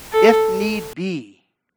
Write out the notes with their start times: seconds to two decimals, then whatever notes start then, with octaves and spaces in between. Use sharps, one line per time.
0.12 A4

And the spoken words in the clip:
if need be.